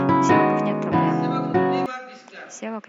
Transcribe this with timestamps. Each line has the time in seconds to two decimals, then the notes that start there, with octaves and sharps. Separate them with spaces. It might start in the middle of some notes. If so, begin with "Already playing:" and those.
Already playing: C#3 F#3 B3 C#4
0.09 E4
0.29 D#3 G#3 B3 F#4
0.92 C#3 E3 B3
1.54 C#3 F#3 B3 F#4